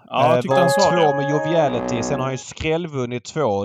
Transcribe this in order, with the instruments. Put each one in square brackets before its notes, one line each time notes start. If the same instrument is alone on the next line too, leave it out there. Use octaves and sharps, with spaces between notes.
[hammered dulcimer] G#4 [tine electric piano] C#5
[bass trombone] D#4
B1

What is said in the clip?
Ja, jag var han sa två det. med Joviality. Sen har han ju skrällvunnit två.